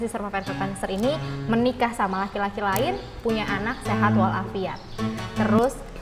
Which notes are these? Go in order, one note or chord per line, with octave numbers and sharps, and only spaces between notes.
C#3 C#4
C#3 C#4
B2 B3
D3 D4
C#3 C#4
A2 A3
A2 A3
F#2 F#3
A2 A3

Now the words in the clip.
si survivor cancer ini menikah sama laki-laki lain punya anak sehat walafiat. Terus